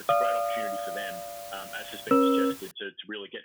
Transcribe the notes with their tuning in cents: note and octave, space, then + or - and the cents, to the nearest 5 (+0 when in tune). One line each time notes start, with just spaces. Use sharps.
D5 -20 F5 -25 D#6 -30
C#4 -30 A#4 +45 E6 +0